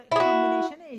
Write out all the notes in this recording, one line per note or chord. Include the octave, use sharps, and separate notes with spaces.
E4 F#4 G#4